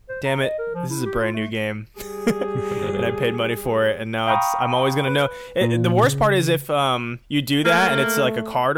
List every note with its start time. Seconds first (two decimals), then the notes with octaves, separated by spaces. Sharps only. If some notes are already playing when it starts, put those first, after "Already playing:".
0.09 C5
0.25 A#5
0.42 D#5
0.59 A#4
0.75 F3
0.90 E4
1.05 G4
1.20 F4
1.34 A3
2.00 G3 G#4
4.27 F5 G5 A#5 B5 C#6 D#6
5.08 B4
5.61 A#2
6.03 C#3
7.65 A3 A#3